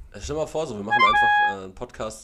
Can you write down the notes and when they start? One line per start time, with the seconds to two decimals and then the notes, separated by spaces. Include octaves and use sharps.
0.91 G#5
0.99 C6
1.06 D6
1.14 G#5